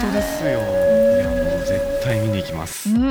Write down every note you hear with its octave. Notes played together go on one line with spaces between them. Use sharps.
D#5
C#5
C#5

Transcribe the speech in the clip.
本当ですよ。ん。いやもう絶対見に行きます、うん。